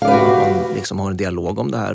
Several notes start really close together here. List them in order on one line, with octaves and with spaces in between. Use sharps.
F5 D5 B4 G4 F#4